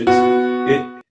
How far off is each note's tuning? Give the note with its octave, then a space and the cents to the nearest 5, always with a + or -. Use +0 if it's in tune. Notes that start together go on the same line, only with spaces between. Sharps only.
B3 +15 F#4 +0